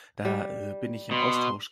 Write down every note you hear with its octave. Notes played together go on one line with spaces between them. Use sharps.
G3
B2 C6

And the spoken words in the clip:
Da äh, bin ich im Austausch